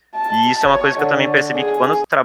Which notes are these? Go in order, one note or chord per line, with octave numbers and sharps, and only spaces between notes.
A5
C#5
D3
G#4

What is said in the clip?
E isso é uma coisa que eu também percebi que quando, tu